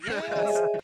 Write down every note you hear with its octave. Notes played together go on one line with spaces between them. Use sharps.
G#4 C#5 D#5 E5 G#5